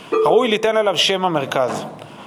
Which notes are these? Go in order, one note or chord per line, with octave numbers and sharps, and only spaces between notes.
F4 A4 A#4 D6